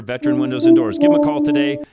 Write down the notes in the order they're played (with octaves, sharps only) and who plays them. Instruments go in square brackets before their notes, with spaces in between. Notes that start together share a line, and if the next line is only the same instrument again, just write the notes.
[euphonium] D4
E4
D4